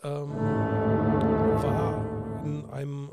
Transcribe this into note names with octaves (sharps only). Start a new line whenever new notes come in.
A1 D#2 G#2 D3 A3